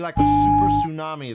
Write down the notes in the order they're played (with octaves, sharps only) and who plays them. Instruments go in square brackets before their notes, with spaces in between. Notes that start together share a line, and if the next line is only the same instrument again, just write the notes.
[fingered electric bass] G#1 D4 [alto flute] G#5